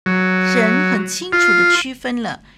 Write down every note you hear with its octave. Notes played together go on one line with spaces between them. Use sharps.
F#3
F4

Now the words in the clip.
神很清楚地区分了